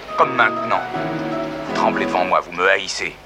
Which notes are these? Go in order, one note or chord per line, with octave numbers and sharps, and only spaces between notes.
D#5
B2 A#3 E4 E5
D#5
E5
E5
F#5
D#3 A#3 C#4 E4 F#5
E5
E3 G#3 B3 E4
C#5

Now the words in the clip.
Comme maintenant. Vous tremblez devant moi, vous me haïssez.